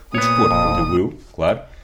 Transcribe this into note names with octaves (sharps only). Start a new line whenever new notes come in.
A#2 B3 C#5 D#6
D#1 F2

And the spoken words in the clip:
O desporto contribuiu, claro.